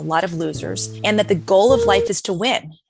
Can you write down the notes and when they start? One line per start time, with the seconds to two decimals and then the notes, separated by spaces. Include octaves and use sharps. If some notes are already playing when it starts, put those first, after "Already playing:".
0.55 A2
1.69 E2 A#2 A#4